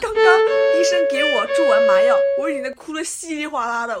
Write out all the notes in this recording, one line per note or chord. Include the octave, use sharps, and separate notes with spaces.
A4
C#5
D5
C#5